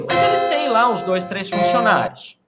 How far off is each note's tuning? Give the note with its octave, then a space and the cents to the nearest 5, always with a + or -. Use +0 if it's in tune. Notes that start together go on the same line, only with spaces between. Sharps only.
C4 +0 F4 +0 C5 -35
F3 +30 F4 +0